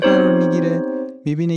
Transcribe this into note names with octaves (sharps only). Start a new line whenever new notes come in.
B3 C4 D#4 G4 C5 C#5